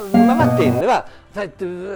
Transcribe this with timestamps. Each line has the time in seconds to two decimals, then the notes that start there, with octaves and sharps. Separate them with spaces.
0.14 A#3 F5
0.39 B2 D#5
0.65 B2